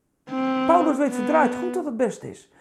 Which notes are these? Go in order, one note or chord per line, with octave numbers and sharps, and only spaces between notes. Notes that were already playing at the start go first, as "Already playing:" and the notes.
C4
B3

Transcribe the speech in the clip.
Paulus weet verdraaid goed dat het beste is.